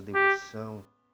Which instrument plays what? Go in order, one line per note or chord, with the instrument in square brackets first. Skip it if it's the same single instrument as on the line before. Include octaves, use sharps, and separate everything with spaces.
[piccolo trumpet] G4